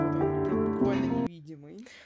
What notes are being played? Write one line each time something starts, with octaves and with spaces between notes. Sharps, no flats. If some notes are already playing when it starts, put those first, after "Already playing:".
Already playing: D3 E4
G4
A3
C3
A#3